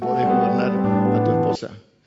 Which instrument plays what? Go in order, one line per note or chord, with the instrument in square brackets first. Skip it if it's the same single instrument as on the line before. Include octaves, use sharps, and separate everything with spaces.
[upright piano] A3 [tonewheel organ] F#4
[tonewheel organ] G3 [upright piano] C4
[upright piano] B3
[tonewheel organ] G3
[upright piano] B3
[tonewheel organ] G3
[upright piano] C4
[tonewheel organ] A2 [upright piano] D4
[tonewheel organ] B3
E3